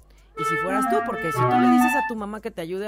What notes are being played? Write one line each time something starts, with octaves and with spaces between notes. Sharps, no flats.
A4
C4
A#3
A4
B2
B3
A5